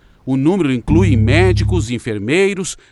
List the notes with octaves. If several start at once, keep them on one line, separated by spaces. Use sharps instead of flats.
C#2 G#2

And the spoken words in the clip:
O número inclui médicos, enfermeiros,